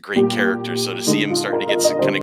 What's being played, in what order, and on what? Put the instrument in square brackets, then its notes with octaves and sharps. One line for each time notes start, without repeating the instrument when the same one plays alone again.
[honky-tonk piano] A#2 G3 G4
D3 G#3 D#4
F4
A#4
D#5
D#5
D3 G3 C5